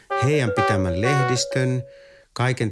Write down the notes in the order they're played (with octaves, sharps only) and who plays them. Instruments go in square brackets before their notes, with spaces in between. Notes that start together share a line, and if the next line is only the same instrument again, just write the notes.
[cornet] G4 [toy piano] C#5
[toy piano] D5
B4
[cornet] G4 [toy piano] C#5
[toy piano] C#5
C#5
[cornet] F#4 [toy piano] D5
[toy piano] B4
C#5
C#5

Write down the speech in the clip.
heidän pitämän lehdistön, kaiken